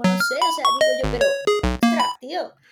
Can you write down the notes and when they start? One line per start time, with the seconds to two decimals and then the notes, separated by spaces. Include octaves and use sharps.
0.04 F#3
0.20 F6
0.42 B5
0.65 C#6
0.81 D#5
1.04 G#1
1.21 C#5
1.47 G#4
1.63 B1
1.83 A#3
2.00 B5